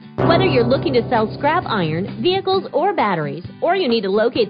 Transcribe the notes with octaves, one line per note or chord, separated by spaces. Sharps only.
C2 F#2 B2 D3 E3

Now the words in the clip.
Whether you're looking to sell scrap iron, vehicles, or batteries, or you need to locate